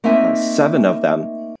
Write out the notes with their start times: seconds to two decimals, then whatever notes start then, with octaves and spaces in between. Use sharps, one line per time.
0.04 A3 A#3 C4 D#4 E5 G#5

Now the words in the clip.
uh, seven of them